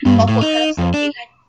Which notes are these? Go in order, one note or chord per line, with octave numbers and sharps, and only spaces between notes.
G2
A2
D#4
F2
D4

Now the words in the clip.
包括他的父母一开始。